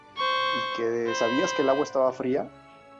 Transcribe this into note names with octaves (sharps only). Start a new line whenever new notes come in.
C5 C#6
C5 B5